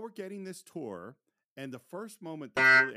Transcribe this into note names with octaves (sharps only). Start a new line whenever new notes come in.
C3